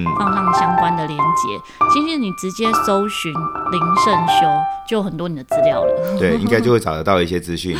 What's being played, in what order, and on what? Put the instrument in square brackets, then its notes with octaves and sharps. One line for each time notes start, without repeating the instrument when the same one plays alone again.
[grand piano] C6
D6
E6
D6
C6
G5
A5
G5
A5
C6
D6
D6
E6
D6
E6
D6
D6
C6
A5
G5
E5
E5
D5
C5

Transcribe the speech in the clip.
放上相关的连接。嗯、其实你直接搜寻。林胜修就很多你的资料了， 对，应该就会找得到一些资讯。